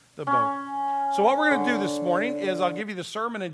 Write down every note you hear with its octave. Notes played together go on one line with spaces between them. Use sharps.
C#4
D3